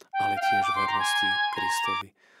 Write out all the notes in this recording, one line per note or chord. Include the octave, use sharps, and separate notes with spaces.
G5
F5
G5
D6
C6
A#5
G#5
C6
A#5
D6